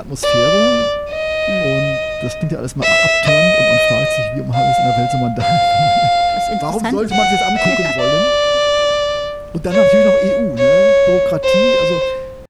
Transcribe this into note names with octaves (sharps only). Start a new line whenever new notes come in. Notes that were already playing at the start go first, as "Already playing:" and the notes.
D5
D#5
E5
D#5
F5
F5
F#5
E5
D5
C#5
C#5
C5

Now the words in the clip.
Atmosphäre Mhm. und das klingt ja alles mal abturned und man fragt sich, wie um alles in der Welt soll man da Warum sollte man sich das angucken wollen? Und dann natürlich noch EU, ne? Bürokratie, also